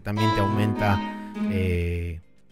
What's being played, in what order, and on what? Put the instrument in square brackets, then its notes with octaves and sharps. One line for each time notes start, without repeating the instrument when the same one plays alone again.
[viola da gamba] A2 [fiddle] E4
[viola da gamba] B2
[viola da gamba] G#3 [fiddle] D#4
[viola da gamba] G#3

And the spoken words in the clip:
también te aumenta eh,